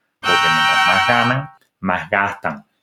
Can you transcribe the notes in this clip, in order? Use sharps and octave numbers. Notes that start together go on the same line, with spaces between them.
G5 A#5 C#6 E6 F#6 G6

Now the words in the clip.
porque mientras más ganan, más gastan,